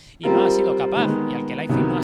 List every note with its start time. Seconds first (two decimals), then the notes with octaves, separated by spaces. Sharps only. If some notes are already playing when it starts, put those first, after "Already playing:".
0.23 G3 C4 F4 A#4
0.96 D#3 G#3 B3
1.69 C2 C3 D#3 F#3 B3